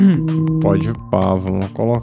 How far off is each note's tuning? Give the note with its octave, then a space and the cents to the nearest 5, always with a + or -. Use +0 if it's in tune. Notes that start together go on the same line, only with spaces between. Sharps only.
D#3 +40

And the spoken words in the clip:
Pode pá, vamos colocar.